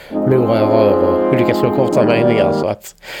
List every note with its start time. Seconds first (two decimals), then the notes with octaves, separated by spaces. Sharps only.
0.11 G#2 F3 G#3 C4 D#4
0.57 D4
1.92 G#2 D#3 G3 A#3 D#4
2.23 D5